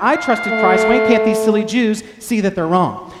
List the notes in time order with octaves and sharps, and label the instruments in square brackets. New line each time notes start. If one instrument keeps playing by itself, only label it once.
[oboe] F5
[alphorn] A3